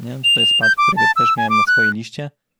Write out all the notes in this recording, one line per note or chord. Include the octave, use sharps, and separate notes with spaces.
F7
F7
G6
D6
A5
E6
G#5
D6
F#6